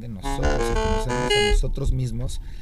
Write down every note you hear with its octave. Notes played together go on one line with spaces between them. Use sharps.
C#3
D2
A#2
A3
B2
G#4